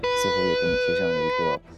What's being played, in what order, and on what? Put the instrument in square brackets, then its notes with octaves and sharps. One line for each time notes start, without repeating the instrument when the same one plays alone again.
[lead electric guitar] B4